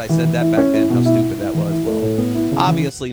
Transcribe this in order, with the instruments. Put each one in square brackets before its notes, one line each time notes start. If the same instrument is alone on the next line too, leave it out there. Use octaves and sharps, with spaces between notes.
[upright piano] E3
E3
E4
C#4
E4
B2
E4
E4
E4
E3
E4
A3
A2
B3
E4
C#3
E3